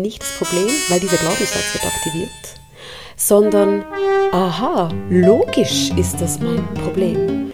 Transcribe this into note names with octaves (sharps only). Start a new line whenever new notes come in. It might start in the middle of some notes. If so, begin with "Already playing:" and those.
C#4
E4
F#4
D#4
C4
G#3
A5
D#4
G4
G2
E5
C5
C#3
F2
D3
A#3
G#3
D#3
A3
G4
C#4